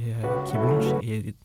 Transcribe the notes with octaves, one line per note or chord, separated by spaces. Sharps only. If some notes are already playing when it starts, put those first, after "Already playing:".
C#2 F#4 B4
F#4
E4 A4
C#3 F#3 A3
F#4 B4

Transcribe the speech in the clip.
est, qui est blanche et,